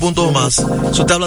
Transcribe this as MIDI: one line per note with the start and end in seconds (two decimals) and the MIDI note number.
0.20 0.48 50
0.20 0.48 52
0.20 0.48 61
0.58 1.09 48
0.58 1.09 51
0.58 1.09 53
0.58 1.09 56
0.58 1.09 58
0.58 1.09 60